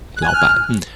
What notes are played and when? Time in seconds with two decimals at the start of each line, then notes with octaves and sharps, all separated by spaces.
0.17 F#6
0.23 G#5
0.28 F#6
0.34 F6